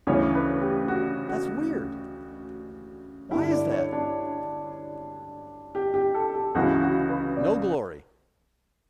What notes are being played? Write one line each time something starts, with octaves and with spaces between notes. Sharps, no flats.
D2 C#3 E3 C#5
B4
G4
F#4
F#4
G2 D3 E4
D5
C#5
D4
G4
G4
A4
G4
C#2 C#3 E3 F#4
F#4
B4
D5